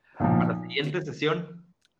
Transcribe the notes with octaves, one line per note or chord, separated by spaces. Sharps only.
B1 A#2 F3